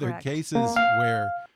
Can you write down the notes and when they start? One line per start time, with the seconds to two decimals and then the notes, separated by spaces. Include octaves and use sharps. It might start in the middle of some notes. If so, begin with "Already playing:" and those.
0.55 A#3
0.76 F5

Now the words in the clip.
there cases where